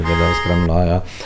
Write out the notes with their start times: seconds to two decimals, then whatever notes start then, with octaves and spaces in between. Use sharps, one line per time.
0.04 G#4 A#5 C6
0.44 G#4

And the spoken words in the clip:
ja. Das ist granular, ja.